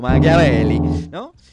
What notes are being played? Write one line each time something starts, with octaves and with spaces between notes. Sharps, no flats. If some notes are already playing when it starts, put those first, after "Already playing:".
E2 D3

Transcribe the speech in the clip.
Machiavelli, ¿no?